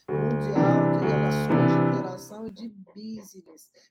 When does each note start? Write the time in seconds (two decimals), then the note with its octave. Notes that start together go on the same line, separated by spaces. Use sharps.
0.08 D2
0.55 C3 E3 B3 D4
1.02 D2
1.49 C3 E3 B3 D4